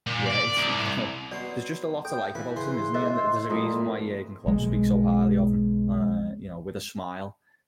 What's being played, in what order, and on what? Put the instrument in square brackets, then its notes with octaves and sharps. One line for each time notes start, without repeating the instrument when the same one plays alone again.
[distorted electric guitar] A#2
D5
C2
[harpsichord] F#3 B3 C6 [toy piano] D5
[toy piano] A4 [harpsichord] G5
[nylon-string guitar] E3 [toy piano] F5 [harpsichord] B5
[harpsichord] C#3 B4 G#5 [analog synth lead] C6
[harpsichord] A2 [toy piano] G#4 C5 D#5 [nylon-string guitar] E5
[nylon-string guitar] F2 A#2 A3 [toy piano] F4 F#4 D#6
[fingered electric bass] B1 G#3